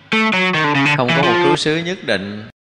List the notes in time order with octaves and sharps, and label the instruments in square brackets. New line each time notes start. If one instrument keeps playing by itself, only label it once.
[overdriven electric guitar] A3
F#3
D#3
D3
C#3
D3
E3
F3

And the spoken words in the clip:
Không có một trú xứ nhất định.